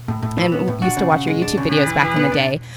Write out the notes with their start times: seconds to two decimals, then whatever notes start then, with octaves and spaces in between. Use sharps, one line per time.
0.08 A2
0.22 A2
0.38 E3
0.52 B3
0.68 A2
0.82 D4 F#4
0.97 C#3
1.12 C#3
1.27 G#3
1.42 D4
1.57 C#3
1.72 D4
1.86 E3
2.02 E3
2.16 B3
2.32 D4